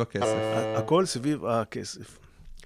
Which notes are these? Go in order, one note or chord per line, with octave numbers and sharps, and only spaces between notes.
B2
A2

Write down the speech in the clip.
הכסף. הכל סביב הכסף.